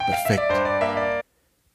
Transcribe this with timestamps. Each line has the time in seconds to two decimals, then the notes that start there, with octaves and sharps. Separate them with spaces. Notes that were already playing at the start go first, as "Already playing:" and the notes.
0.00 G5
0.12 F5
0.25 E5
0.38 D5
0.49 G2 C5
0.65 D5
0.81 A#3 E5
0.97 D5